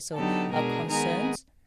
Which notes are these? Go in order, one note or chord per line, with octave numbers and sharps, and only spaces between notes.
D3 F#3 B3 D#4 G4 A4
B2 G#3 B3 D4 G#4 A#4
D#3 G#3 B3 D#4 G#4 A#4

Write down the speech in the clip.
So, uh, concerns